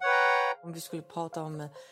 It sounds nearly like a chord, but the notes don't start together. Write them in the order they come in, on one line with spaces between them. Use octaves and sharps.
F#5 C#5 B4 G5 A#5